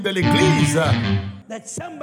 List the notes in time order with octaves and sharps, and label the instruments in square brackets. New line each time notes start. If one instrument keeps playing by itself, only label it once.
[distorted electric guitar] A#2 [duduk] D4
[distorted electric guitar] D#3
D3
G#2
A#2
G2